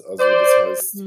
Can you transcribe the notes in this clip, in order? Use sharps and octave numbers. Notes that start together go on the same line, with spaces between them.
C5 D5